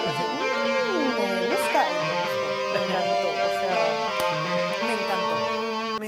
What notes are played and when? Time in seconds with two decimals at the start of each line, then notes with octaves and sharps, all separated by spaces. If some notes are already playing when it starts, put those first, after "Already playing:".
Already playing: D4 F4 A4
0.40 C4 A4 C5
0.53 A#3
0.65 A#3
1.14 A#4 D5
1.50 C4 A#4 D5
1.63 A3
1.75 D#4
1.87 D4 C5 D#5
2.00 D#3
2.12 F3
2.24 G3 C5 D#5
2.98 D5 F5
3.34 D5 F5
3.71 A3 D5 F5
4.07 G3 C5 D#5
4.20 F3
4.32 D#3
4.44 F3 C5 D#5
4.57 F3
4.69 G3
4.81 A3 A#4 D5